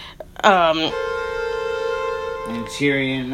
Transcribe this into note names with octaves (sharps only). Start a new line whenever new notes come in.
A4 A#4 C5